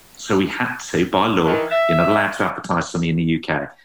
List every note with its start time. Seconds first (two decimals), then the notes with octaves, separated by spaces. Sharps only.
1.45 D#3 E3
1.72 E5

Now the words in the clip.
So we had to, by law, you're not allowed to advertise something in the UK